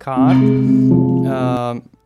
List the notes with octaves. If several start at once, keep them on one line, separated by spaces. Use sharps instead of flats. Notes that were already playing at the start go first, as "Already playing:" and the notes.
C3
G#3
C3
F3